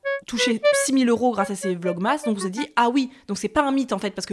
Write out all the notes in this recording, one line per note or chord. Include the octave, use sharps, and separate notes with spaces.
C#5
B4
D5
C#5
C#5
C#5
D5
E5
D5
F#4
D4